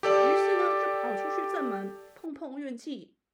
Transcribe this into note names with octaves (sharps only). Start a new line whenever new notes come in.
G4 A4 D5